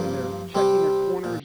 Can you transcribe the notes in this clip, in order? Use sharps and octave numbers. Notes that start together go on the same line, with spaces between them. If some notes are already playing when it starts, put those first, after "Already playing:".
Already playing: G2 F3 A#3
C3 G3 C4 G4
A#2